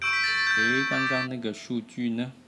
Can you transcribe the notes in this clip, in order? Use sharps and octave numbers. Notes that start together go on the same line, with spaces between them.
C#6 E6 G6 D7
B6
A6
A6
G6
D6 G6 A6
B6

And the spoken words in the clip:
哎，刚刚那个数据呢？